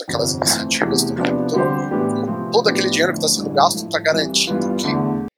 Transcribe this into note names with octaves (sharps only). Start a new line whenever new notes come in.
G1 F2 C3
F2 E3 A3 C4
E2 C3 E3 A3
C3 F3 B3 D4
D3 G3 C4 G4 C5
A2 E3 B3 D4 G4
C3 F3 A3 C4
A2 F3 B3 D4 G4
F2 D3 A3 E4
A1 G2 D3
A2 F3 A3
C2 C3 E3
G2 E3 B3 F4
E2 D3 A3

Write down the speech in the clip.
aquelas iniciativas, todo, todo, como todo aquele dinheiro que está sendo gasto está garantindo que